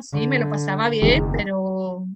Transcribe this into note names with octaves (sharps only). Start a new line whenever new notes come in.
D3
F#1 E2 D#3 G#3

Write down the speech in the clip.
sí, me lo pasaba bien, pero